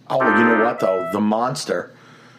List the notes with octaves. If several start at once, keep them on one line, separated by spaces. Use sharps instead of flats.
C4 D4 D#4 F4 G4 A4
E5